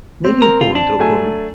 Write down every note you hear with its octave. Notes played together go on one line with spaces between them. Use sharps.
C4
A#4
F4
D4
F#3 A3 G#5